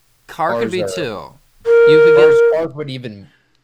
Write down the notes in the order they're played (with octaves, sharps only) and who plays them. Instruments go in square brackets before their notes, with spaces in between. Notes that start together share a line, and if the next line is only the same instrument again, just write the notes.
[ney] A#4